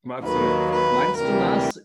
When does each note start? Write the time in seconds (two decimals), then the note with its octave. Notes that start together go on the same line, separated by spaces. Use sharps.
0.23 D#2 D#3 F#3 A#3 B4
0.70 B4
1.17 D2 C3 E3 G3 A#4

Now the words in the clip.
Magst also, du nicht? Meinst du, Nas,